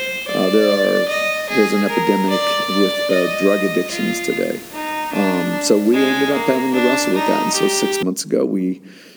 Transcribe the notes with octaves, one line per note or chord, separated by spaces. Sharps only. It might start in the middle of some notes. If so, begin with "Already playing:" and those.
Already playing: C5
D5
D#5
G#4
A#4
D5
D#5
F4
D#4
D4
G#3
A#3
D4
D#4
G4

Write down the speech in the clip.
uh, there are there's an epidemic with uh, drug addictions today. Um, so we ended up having to wrestle with that. And so six months ago, we